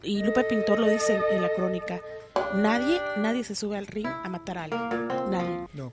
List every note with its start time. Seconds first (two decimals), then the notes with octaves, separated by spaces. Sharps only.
0.17 A4 D#5
2.36 C#3 D4 G4
4.04 E4
4.72 A#3
4.91 A#2
5.10 C4
5.39 F3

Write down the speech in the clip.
y Lupe Pintor lo dice en, la crónica, nadie nadie se sube al ring a matar a alguien, nadie. No,